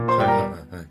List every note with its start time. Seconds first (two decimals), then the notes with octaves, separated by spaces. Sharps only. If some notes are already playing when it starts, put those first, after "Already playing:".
Already playing: A#2
0.08 C5 C6
0.18 G3 G5
0.28 A#4 A#5